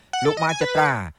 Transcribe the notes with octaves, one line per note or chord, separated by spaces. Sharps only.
F#5
A4
D#5
G#5
B4